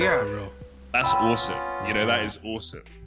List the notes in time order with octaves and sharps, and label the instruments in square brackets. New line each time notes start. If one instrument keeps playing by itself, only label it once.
[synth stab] B4
[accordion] B3 C#4 F4 [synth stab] G5 B5 E6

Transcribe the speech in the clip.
Yeah. For real. That's awesome. You know, that Yeah. is awesome.